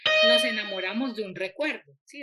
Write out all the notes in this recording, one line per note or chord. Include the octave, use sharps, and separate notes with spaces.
D#5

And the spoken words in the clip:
nos enamoramos de un recuerdo, ¿sí?